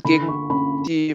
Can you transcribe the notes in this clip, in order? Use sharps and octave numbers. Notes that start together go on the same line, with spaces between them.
D3 B5
C#6
C#4 B5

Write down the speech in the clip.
gegen die